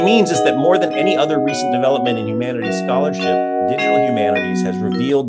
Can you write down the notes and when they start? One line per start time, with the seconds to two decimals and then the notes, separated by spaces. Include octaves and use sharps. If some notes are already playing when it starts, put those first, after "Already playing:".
Already playing: E4 G#4 B4 D#5 F#5
0.34 D#4 G#4 D#5 F#5
0.91 G#3 D#4 G#4 D#5 F#5
1.48 B3 F#4 C#5 F#5
2.05 C#4 E4 B4
2.62 F#3 C#4 F#4 A#4 E5
3.20 C#4 F#4 A#4 D#5 F#5
3.78 G#3 C#4 G#4 D#5 F#5
4.35 F#3 B3 F#4
4.92 E4 A#4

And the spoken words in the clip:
means is that more than any other recent development in humanities scholarship, digital humanities has revealed